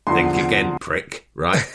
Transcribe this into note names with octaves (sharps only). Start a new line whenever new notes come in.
E2 D3 F3 C6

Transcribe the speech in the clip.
Think again, prick, right?